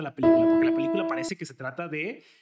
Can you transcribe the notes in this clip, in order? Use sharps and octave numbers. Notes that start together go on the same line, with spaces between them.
E4